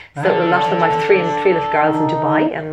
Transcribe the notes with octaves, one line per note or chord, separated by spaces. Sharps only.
D4 A4
D#3 D#4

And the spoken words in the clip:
So a lot of them, I have three and three little girls in Dubai, and